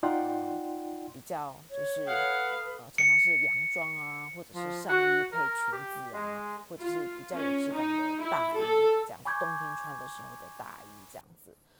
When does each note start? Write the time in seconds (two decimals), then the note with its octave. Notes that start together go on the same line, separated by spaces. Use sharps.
0.03 D#4 F4 D5 F#5 G5 C6
1.70 C#5
2.07 A4 B4 F5 F#5 D#6
2.98 C#7
4.54 F3
4.89 F#4
5.32 A#4
5.71 G4
6.13 G#3
6.80 F4
7.36 C#4
7.75 D#4
8.23 E4
8.57 A4
9.25 G#5 B5 C#6 D6 G6 G#6